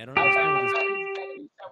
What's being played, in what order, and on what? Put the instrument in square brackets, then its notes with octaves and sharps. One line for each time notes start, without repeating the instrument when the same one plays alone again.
[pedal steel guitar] G4